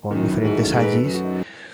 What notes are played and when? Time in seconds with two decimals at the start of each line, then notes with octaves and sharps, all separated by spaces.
0.11 F#2 D#3
0.21 E3
0.32 E3
0.42 G#2 F#3
0.52 A3
0.63 C#4
0.73 G#2 A4
0.83 B4
0.94 A4
1.04 F#2 A4
1.14 F#4
1.25 D#4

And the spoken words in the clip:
con diferentes AGIs